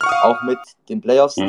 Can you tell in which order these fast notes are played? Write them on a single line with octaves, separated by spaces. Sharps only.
F6 C#6 F#5 D#6 F5